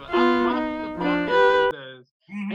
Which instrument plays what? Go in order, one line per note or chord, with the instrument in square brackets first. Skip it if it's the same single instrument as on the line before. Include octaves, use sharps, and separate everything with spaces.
[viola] B3 F4
D#4
F3 D4
G4 B4